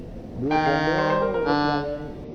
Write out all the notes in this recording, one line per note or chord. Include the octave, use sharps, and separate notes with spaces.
D#3 G5
F5
C5
C5
A#4
A#4
D3